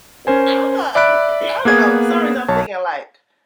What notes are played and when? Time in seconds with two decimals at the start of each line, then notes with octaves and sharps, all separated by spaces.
0.27 C#4 A#4 C5 G#5
0.95 D5 E5 B5 F#6 D7
1.65 A#3 B3 G#4 G#6
2.48 B1 C#5 A5